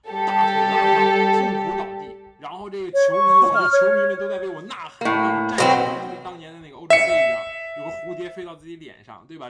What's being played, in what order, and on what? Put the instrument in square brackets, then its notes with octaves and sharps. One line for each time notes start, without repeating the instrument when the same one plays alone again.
[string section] G3 G4 A4
[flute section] C#5
C#6
F6
C#5
[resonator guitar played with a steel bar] A2 A#3
[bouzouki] B2 F#3 C4
[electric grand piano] E5 C#7